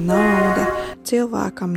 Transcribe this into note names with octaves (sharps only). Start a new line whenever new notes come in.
F4 F#4 G#4 D#5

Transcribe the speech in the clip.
nauda, cilvēkam